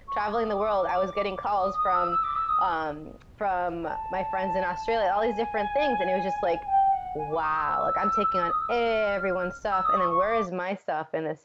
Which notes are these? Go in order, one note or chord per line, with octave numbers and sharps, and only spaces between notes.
C#6
D6
D#6
D6
D#6
D#6
E6
E6
D6
E6
D#6
A#5
A5
G#5
G5
F#5
G#5
D6
D#6
E6
D#6
E6
F6
E6
D#6
C#6
C#6
D6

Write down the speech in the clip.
traveling the world. I was getting calls from um, from my friends in Australia, all these different things, and it was just like wow, like I'm taking on everyone's stuff, and then where is my stuff in this